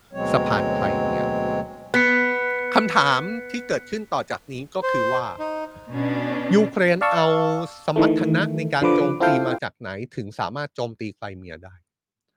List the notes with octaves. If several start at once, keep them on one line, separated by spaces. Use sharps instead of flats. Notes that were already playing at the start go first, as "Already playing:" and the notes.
D2 B2 F#3 G#3 C4 C#5
B3 F#6 B6 C#7
C5
D#4
B2 C#4 D4
D5 F5 A5 C#6 E6
D#3 E3 A3
D3 F3 B4 D6
C4 E4 F4 A4 F5 G5